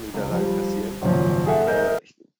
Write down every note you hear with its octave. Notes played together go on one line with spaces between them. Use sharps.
C#2
F3 G3
G#1 F#2 A#2 C#3 F3
G#4 A4 E5 F#5
A#4 D#5 E5 G6